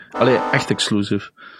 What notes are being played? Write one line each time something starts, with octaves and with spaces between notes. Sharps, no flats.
B3 C4 D4 D#4 A4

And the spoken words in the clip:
Allee, echt exclusive.